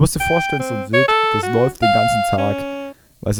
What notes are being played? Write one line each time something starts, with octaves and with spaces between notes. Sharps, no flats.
G5
C4
C#5
A4
F#4
F5
C#4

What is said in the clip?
musst dir vorstellen, so ein Wild, das läuft den ganzen Tag. Weißt